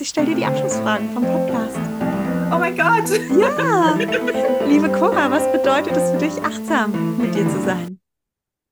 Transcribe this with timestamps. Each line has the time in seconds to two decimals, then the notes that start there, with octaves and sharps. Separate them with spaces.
0.18 C3 A3
0.32 C3
0.45 D3 C4
0.57 D3
0.70 A2 A3
0.96 A3
1.22 F2 C4
1.48 C2
1.74 E2 A3
2.00 C2 F2
2.12 G2
2.24 F2 B3
2.52 B3
2.78 E3
3.04 B3
3.30 G2 B3
3.56 E3
3.82 F3 E4
3.96 G3
4.08 A3 E4
4.21 B3
4.34 A3 C4
4.48 B3
4.60 G2 A3
4.73 G3
4.86 C4
5.12 G2
5.38 C4
5.64 G2
5.90 F3 C4
6.16 G2
6.42 A3
6.68 A3
6.94 E3 A3
7.20 F3 A3
7.35 E3
7.46 G2 D3
7.63 B2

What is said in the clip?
Ich stelle dir die Abschlussfragen vom Podcast. Oh mein Gott. Ja. Liebe Cora, was bedeutet es für dich, achtsam mit dir zu sein?